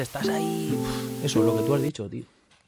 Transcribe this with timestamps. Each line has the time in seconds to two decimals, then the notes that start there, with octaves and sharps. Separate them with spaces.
0.21 A3 G4
0.68 B2 C4 A4
1.34 A#3 E4 A#4